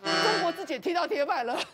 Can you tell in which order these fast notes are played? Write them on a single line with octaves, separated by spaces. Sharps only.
G3 E3 F#3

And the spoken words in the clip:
中国自己也踢到铁板了，